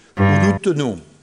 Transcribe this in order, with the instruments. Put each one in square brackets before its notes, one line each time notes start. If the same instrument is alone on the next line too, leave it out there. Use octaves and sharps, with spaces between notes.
[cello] G2